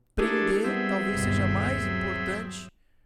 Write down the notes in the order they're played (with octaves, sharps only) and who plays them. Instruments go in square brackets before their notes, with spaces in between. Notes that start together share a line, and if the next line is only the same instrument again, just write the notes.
[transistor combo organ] A3 D4 G#4 [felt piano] E4 G4 A#4
[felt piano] G3 B3 [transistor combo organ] C4 G#4 E5
[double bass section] G1 D#2 B2
F#3